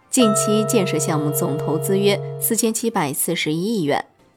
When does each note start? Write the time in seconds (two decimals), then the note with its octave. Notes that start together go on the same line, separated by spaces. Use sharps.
0.20 C#3 A#4 E5 E6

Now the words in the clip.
近期建设项目总投资约四千七百四十一亿元。